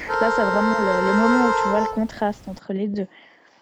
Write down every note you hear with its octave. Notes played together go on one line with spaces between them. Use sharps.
A4 A#4 C5